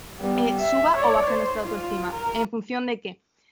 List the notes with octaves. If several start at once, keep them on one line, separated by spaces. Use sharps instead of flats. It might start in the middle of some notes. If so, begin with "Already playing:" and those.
G3 B3
E5
C#5 D5
C5
F4
A#4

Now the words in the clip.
eh, suba o baje nuestra autoestima. ¿En función de qué?